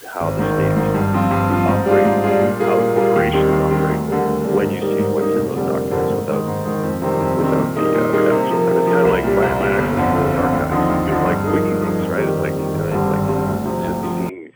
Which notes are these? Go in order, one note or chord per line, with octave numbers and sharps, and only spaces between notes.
G#1
G#2 D#3
G#1
G#2 D#3
G2
F3 C4 F4
G2
F3 C4 F4
G#2
G3 D4 F4 G#4
G#2
G3 D4 F4 G#4
A#2
G3 A#3 F4 G#4
A#2
G3 A#3 F4 G#4
D#2
D#3 G3 C4 G4
D#2
D#3 G3 C4 G4
D2
D3 G3 A#3
D2
D3 G3 A#3
G#2
G3 A#3 D#4
G#2
G3 A#3 D#4
F1
F2 D3 G3 A#3
F1
F2 D3 G3 A#3
G#2
D#3 G#3
G#2
D#3 G#3
F2
C3 D#3 G3 C4
F2
C3 D#3 G3 C4
A#2
G3 A#3 D#4 G#4
A#2
G3 A#3 D#4 G#4
C3
F3 A#3
C3
F3 A#3
C2
A#2 G3
C2
A#2 G3
G1
F2 D3
G1
F2 D3
D#2
D3 F3 C4 D#4
D#2
D3 F3 C4 D#4
G2
F3 A#3 D#4 G#4
G2
F3 A#3 D#4 G#4
F2
D#3 G3
F2
D#3 G3
G#1
G2 D3 G3 C4
G#1
G2 D3 G3 C4
D2
C3 F3
D2
C3 F3